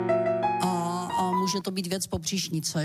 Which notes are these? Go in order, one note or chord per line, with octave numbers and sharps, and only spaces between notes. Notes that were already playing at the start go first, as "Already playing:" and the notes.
Already playing: A#2 F#3
E5
E5
G#5
A#5
B5